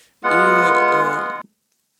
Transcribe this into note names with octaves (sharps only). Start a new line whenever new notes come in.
G#3 B3 F4 F#5